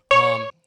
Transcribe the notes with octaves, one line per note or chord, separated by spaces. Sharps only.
C#5